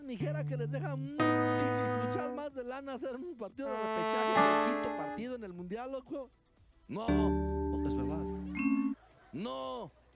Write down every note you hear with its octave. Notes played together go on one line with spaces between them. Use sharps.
D3
A2 B3 D#4
A3
D4 G#4
D2 F#3 D4 G4 A5
A3 C4 C#4